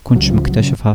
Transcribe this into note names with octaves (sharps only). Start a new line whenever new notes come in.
C#2 C#3 F#3
F3
F#3
C#3